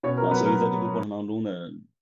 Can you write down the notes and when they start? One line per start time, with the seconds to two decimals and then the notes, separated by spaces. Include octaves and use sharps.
0.03 B2 C#4 C#5
0.17 F#3 A#4
0.31 B3 B4
0.41 F#3 A#4